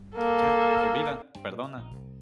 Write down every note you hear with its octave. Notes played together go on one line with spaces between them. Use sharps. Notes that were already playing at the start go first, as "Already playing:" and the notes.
A#3 A4